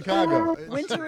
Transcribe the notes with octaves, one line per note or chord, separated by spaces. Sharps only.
E4